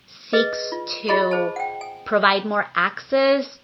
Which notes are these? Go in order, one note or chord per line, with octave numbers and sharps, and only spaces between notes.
G#4 B4 D#5
F4
F4 G#4 D#5 B5 C#6
G#4 C5 A5
F#5 G5
G#5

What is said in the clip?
seeks to provide more access